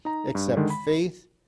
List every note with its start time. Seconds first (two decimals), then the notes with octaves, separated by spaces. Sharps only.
0.05 D#4 A#5
0.35 G2
0.57 D3 D#3 G#3
0.70 B5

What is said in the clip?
except faith